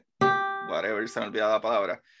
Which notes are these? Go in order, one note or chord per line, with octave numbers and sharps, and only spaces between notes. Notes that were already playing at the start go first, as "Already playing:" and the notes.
G4